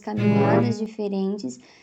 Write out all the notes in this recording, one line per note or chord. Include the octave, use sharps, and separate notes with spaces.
A#2 C#3 E3 G3 G#3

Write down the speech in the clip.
caminhadas diferentes.